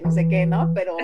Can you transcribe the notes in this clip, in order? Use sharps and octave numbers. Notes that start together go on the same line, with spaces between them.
E3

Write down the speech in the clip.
no sé qué, ¿no? Pero